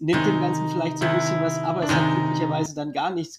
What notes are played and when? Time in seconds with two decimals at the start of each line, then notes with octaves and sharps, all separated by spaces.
0.13 C3 D#3 G#3 D#4
1.01 C3 D#3 G#3 E4
1.82 D4
1.89 C3 D#3 G#3 D#4